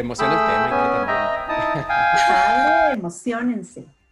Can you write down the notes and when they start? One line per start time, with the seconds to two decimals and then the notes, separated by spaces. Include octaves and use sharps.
0.19 A3 G#4 G5 B5 E6
0.70 B3 C#4 G#5
1.08 D#5 E5 G5 A#5
1.49 D#4 E4 A5 D#6
1.89 F5 G5 G#5